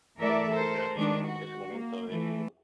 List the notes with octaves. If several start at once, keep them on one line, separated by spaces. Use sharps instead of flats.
E3 A3 A4 A#4 D5 E5
A4 A#4 C5
D#3 G#3 D4
F#4
A#3
E3 A3